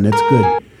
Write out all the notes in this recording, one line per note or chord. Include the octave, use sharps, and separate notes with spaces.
A#4 A#5
G#5